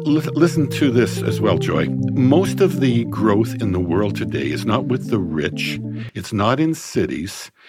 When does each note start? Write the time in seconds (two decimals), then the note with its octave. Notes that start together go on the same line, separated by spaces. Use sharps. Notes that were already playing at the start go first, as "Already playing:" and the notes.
Already playing: E3 A#4
0.09 C3
0.33 E3
0.57 A2
0.80 F3
1.04 A2
1.17 G4
1.27 E3 A4
1.39 F4
1.50 C3 G4
1.74 G3 C4
1.99 A2
2.22 G3
2.45 C3
2.69 F3 D4
2.81 G4
2.92 A2 F4
3.04 D4
3.16 F3 C4
3.39 A#2
3.64 E3
3.88 A2
4.10 A3 D4
4.34 A#2
4.58 G3
4.82 D3
5.04 A3 C4
5.29 D3
5.52 A3 C4
5.67 D4
5.75 A#2
5.84 D4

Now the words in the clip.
listen to this as well, Joy. Most of the growth in the world today is not with the rich. It's not in cities.